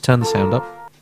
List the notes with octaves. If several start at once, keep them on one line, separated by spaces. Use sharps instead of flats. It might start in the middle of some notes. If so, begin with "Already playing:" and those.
A#3 F4 A4
A#4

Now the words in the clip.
Turn the sound up.